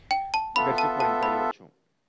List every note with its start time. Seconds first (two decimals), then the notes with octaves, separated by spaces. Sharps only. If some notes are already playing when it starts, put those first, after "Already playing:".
0.11 G5
0.34 A5
0.55 B3 F4 A4 E5 B5
0.78 A5
1.00 A5
1.23 B5